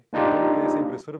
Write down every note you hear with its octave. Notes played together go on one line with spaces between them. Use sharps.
A#3 D4 D#4 F4 G4